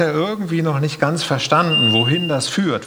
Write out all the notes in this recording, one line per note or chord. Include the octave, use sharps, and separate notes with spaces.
F7